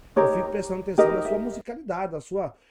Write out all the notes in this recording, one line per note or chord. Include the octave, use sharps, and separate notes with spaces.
D#4 G4 A#4 C#5
D#4 G4 A#4 D#5
E5